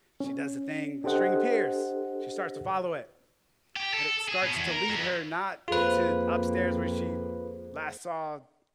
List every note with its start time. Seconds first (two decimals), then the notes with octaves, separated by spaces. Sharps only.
0.20 C#4
1.04 D4 G4 A4 C5 D#5 F#5
3.76 G4
3.93 A4
4.28 G#4
4.42 B2
4.56 E2
4.71 A#4
4.89 F2
5.68 F2 A#3 F4 G#4 A4 B4 C5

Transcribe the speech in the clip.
She does the thing, the string appears. She starts to follow it. But it starts to lead her not to upstairs where she last saw